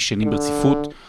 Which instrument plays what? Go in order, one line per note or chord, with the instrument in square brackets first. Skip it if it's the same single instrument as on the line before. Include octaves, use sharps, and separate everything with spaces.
[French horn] D3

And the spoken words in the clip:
שני ברציפות,